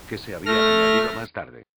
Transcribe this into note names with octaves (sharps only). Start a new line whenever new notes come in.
A3 F6 A#6